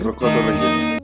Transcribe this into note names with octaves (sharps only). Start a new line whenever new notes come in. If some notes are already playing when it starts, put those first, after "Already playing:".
D#3 A3 D#4
A#3 D#4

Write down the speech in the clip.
Rocoto relleno.